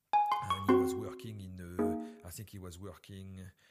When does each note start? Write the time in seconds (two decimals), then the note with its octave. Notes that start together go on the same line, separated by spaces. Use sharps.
0.13 G#5
0.32 C6
0.50 C#6
0.69 C4 F#4 C6
1.79 A#3 D#4 G#4